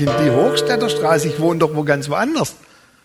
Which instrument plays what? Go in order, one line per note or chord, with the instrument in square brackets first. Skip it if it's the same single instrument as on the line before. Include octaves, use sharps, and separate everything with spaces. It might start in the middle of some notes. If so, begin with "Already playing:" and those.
[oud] D3 F4 F#4 [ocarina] A#4 [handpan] D5